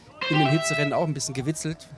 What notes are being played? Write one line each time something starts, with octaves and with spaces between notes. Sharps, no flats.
C5
G4
E5